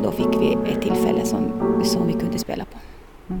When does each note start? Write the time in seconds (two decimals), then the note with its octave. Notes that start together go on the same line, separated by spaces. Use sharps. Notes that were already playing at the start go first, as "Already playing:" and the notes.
Already playing: B2 F#3 G#3 A3 G#4
0.18 B2 F#3 A3
0.89 A#2 F#3 A3 F#4
1.60 A#2 F#3 A3 G4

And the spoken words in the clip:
Då fick vi ett tillfälle som, som vi kunde spela på.